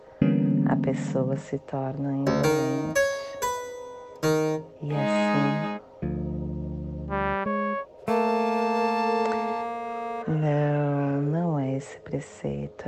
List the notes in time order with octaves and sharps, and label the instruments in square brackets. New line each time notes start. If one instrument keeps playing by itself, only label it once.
[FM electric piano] D3 E3 G3 A#3 B3 C#4
[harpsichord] D2
D#3
C#5
B4
D#3
[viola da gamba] G#3 D#4 G#4
[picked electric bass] D2 F3
[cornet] G3
[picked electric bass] G#3 [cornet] C#5
[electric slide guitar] A3 [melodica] A#3 [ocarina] A#4 [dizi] A5